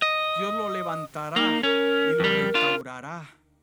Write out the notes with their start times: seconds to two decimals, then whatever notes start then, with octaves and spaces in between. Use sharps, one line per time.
0.02 D#5
1.36 A#3 D#4
1.63 C#4 A#4
2.20 F2 G3
2.54 D4 F4